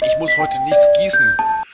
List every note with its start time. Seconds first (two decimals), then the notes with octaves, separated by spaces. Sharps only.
0.02 D#5
0.28 B6
0.40 G5
0.71 D5
1.13 G6
1.39 A5